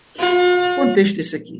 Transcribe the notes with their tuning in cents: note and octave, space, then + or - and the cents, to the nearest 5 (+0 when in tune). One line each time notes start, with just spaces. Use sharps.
F4 +45